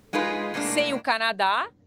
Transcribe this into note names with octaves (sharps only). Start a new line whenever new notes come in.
G#3 D#4 F4 G#4 B4
A2 C3 A#3 D4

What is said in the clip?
sem o Canadá,